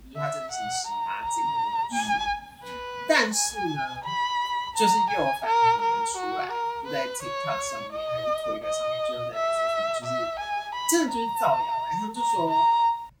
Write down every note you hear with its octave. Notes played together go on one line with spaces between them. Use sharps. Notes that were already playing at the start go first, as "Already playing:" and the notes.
E5
F#5
A#5
A#5
G#5
B4
G#5
B5
A#5
G#5
A#4
A#4
F#4
A#4
B4
C#5
D#5
D#5
E5
E5
G#5
B5
A#5
A#5
A#5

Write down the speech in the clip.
不是它真的是十八禁的那种书。嗯但是呢，就是又有反同的人出来，就在 TikTok 上面还是 Twitter 上面，就在那边说什么，就是 真的就是造谣哎、他们就说。